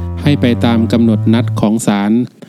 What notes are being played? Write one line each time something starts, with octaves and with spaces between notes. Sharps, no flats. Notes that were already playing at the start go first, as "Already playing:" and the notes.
Already playing: F2
G2
A2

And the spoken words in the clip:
ให้ไปตามกำหนดนัดของศาล